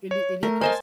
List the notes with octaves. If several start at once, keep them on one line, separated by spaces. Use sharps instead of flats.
C#5
A3 A#4
A#4 C5 D#5 G#5 A5 C6